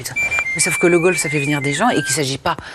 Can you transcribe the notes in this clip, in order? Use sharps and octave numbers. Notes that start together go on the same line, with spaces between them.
D7
D7
C7
D7
D#7
D7
C7
D#7
D7
C7
A6
G6